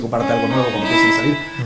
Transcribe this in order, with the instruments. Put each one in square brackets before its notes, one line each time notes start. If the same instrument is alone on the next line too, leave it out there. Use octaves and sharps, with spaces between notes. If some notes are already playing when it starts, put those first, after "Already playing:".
[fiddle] C#4
D#4
E4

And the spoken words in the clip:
comprarte algo nuevo cuando empiecen a salir.